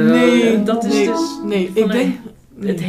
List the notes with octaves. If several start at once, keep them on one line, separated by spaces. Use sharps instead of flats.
E4
B3
G#3
A#3
C#4
E4